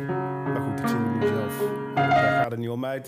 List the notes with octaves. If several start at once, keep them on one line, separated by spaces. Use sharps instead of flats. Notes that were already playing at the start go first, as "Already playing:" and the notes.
Already playing: C#3
F#3
C#3
A#3
G#3
G#3
C#3 F5
F5
D#5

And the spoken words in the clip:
maar goed, ik zit er nu zelf. daar gaat het niet om uit.